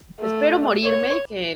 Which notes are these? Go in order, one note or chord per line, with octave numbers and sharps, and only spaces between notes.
A3
C#5